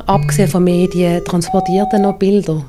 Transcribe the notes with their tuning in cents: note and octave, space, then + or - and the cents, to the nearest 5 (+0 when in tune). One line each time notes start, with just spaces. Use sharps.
D3 -5
G4 +40
F#5 +30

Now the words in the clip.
abgesehen von Medien, transportiert denn noch Bilder?